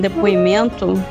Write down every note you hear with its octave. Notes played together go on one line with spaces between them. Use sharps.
E4
G#4
D#5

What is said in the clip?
depoimento